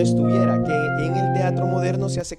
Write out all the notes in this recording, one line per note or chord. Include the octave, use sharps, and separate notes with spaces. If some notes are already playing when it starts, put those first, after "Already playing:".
Already playing: A#2 F3
D#5
C3 F3 F5
G5
F5